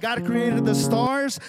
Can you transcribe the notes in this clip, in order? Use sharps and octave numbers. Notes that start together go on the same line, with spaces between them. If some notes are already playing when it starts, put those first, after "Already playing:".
F3
A#3
C#3
C#3
C#3